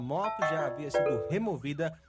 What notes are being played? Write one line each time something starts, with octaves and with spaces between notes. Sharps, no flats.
E5 A5 E6
D#5 F#5 G5 C#6 D#6 E6
F4 D5
F4 B4 D5 G5
A4 A#4